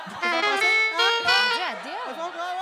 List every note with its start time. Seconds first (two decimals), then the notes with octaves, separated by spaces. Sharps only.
0.22 F4
0.33 E4
0.42 G#4
0.52 G4
0.61 A4
0.99 A#4
1.28 B4
1.51 A#4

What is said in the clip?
Vous en pensez? Hein? Hein? Dieu, Adèle.